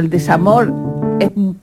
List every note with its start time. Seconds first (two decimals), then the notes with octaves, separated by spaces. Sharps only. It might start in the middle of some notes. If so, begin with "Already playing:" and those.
0.15 D3
0.33 A3
0.49 D3
0.68 D4
0.84 D3
1.02 A3